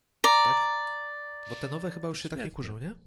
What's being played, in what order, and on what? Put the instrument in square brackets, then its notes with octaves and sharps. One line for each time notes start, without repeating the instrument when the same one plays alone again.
[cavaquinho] D5 A#5